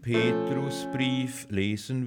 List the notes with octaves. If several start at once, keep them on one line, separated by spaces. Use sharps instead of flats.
F3 A3 C#4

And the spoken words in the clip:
Petrusbrief lesen